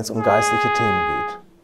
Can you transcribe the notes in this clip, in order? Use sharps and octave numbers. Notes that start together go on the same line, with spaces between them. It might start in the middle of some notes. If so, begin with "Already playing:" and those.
G#4